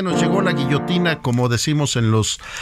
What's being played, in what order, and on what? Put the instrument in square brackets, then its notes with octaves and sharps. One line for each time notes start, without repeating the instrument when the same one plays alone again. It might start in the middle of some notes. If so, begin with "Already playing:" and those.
[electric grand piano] D3 F3 A#3